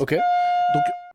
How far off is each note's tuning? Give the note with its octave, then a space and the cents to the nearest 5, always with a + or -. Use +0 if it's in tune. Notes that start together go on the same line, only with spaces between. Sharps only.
F5 +30